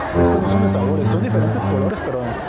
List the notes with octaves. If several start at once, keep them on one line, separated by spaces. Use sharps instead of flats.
F2
G2
A2
A2
G2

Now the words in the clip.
Estos no son de sabores, son diferentes colores, pero